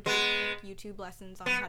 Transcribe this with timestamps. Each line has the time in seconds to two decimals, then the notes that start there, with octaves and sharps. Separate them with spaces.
0.06 G#3 B3
1.46 B3